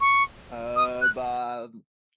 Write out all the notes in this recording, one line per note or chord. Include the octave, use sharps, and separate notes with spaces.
C#6
D#6
F#6